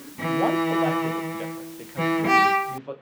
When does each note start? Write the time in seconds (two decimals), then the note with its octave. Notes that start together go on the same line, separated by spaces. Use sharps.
0.20 E3
1.98 E3
2.27 G4